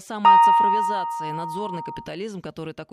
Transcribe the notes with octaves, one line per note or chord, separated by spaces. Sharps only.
A#5 D#6